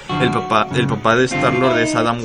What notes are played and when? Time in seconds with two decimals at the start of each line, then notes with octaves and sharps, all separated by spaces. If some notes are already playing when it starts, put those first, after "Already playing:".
0.09 F#2 D3 F3 F#4
0.71 F#2 C#3 F#3
1.31 G2 D3 G3 C4 F4
1.53 F4
1.64 E4
1.73 D#4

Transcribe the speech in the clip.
el papá, el papá de Star-Lord es Adam